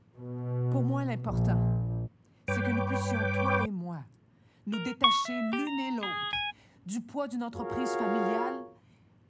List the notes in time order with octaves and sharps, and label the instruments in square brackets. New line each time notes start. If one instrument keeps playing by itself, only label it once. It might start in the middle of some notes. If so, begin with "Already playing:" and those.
[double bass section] B2
A#1
[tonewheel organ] G2 B4 C#5 G5 D6
[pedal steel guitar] A#4
C#6
E5
G4
A#5
G#4
G#5
[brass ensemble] F4 F#4 G#4 A#4 C#5 F5